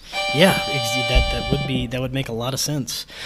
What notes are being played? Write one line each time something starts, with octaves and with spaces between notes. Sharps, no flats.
D5 G5